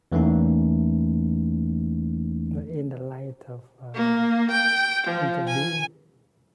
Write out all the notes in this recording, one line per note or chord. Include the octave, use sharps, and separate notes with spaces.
E2 E3 A3 A#3 C#4 D#4
A#3
G5
F3
G#5